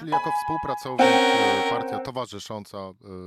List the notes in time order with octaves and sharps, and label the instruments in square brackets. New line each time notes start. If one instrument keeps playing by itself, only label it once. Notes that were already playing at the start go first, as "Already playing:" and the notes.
[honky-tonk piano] G#5 B5
[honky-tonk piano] C4 F#5 G5 [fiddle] C#4 A#4